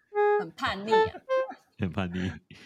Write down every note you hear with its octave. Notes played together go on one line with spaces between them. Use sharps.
G#4
A4
C5